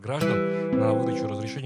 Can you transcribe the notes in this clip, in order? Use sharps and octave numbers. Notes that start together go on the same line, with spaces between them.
E3 G3
C4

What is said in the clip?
граждан на выдачу разрешения